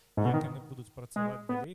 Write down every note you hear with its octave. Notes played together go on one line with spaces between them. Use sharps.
G#2
B2
D#3
G#3
B3